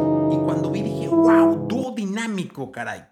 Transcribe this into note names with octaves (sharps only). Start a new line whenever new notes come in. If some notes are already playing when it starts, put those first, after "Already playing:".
Already playing: F#2 C#3 E3 D#4
G#2 E3 E4